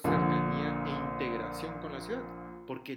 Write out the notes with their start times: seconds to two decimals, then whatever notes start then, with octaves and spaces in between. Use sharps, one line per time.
0.04 A#1 A#2 D3